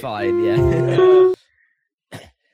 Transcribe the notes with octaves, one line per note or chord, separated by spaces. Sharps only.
F4
C3
F#4